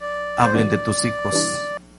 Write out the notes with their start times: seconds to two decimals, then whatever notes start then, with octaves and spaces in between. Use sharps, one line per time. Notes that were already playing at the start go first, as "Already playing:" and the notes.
Already playing: D5
0.44 C5
0.54 E2 D3 F#3 B3 D4 D5
1.32 E3 G3 D4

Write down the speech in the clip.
hablen de tus hijos.